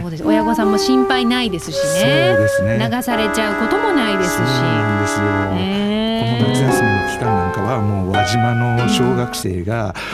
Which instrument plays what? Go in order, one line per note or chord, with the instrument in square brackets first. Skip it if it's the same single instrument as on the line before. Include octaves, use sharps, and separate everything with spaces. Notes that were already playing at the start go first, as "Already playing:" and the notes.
[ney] D#4
G4
C#5
[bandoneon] D4 E4 G#4
[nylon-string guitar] C3 D#3 G#3
[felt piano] G2 C4 [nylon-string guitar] F#4 [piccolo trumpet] G#5
[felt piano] A4 G5 [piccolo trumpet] C5
[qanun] D#5 [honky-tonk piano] F#5
[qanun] A3 B3 F5